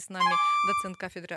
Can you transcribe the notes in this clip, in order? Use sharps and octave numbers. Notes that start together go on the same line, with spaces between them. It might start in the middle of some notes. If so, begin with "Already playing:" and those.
C6
G#5
D6